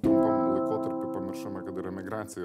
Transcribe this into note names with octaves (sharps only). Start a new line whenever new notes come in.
C4 E4